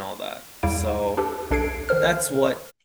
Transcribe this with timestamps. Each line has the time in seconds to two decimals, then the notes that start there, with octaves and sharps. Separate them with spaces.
0.63 E2 G3 E4 F5 D7
1.17 D4 G4 A4 B4
1.51 B1 D4 A4 G#6 C7 D7
1.89 D#3 A#4 C5 F6